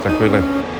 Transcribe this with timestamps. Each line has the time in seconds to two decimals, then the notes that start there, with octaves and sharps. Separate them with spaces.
0.08 D#4
0.26 C#4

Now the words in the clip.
takových